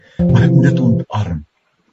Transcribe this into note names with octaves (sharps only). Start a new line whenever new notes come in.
F3
C3
E3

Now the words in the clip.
Maar ek moet dit ontarm.